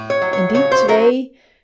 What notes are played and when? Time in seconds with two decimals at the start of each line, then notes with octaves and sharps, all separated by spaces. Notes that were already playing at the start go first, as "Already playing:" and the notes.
Already playing: A2
0.10 C#5
0.22 F#3
0.33 C#5
0.54 C#3 C#5
0.71 C5
0.88 F#3 A#4